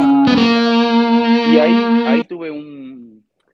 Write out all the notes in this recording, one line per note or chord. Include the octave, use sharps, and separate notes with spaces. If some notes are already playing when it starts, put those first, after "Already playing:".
Already playing: C#4
B3
A#3